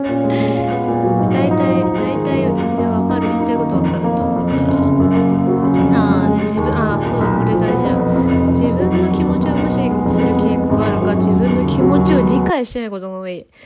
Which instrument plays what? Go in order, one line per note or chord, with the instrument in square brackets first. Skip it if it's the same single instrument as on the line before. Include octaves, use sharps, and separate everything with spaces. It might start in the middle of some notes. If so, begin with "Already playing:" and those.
Already playing: [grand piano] C#4
A#2
G#3
G#3
F4
B3
A#2
F#3
G#2
F3
D#4
F3
D#4
G#3
D#3
F#2
A#3
A#3
F#2
F#2
D#4
A#3
D#4
D#3
F2
F2
A#3
F2
F2
C#3
F#1
C#3
F#2
A#3
A#3
F#3
C#3
F2
G#3
G#3
G#3
G#3
D#2
D#2
A#2
B1
B1
B1
F3
B3
F2
F2
F2
F1
F2
F2
F#3
F#3
D#2
B3
B1
B1
B3
G#3
F2
B3
G#3
G#3
G#1
F#2
F#3
F#2
D#2
D#2
C#3
F#3
D#2
B3
G#3